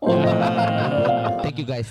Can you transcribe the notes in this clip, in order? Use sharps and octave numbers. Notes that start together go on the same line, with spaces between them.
A2 F3 C4 F4 C5
D#5
F5
F5
D#5
D5
F5
F5